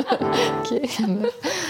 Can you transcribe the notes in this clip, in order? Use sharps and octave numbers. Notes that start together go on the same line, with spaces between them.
E2 A2 D3 C4 E4 G4 A4